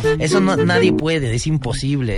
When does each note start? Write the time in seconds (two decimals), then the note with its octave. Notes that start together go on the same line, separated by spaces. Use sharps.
0.04 D#3 A4
0.30 A#3 C#4 F#4
0.57 A2 A4
0.74 A#4
0.83 A3 D#4 F#4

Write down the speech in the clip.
Eso, eso no, nadie puede, es imposible.